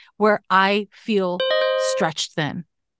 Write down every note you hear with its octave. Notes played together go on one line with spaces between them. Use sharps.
C5
D#5
C5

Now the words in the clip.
where I feel stretched thin.